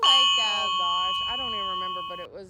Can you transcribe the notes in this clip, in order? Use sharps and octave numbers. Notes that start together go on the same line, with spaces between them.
C#6 F#7 G7